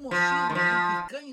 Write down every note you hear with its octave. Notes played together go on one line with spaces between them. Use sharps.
F3
D#3
F3